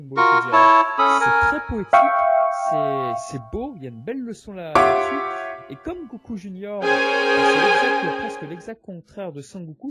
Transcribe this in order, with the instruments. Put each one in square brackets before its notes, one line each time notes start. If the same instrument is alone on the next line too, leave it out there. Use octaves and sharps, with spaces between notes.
[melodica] F4 F#4 A#4 C#6
E4 C#5 A5
C#4 A4 B5 D#6
A#4 G#5
[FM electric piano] E5 F5 G5 C#6
[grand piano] F4 G4 C#5 E5 F#5 D6
[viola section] C#4 G#4 A#4 C5 G5 G#5